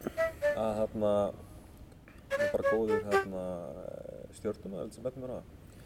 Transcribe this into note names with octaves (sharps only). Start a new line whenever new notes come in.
E5
D5
C#5
D5
C#5
A4
G4